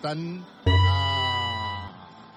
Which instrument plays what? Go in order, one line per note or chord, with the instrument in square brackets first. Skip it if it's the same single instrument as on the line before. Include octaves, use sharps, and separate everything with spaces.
[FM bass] F#2 [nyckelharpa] B5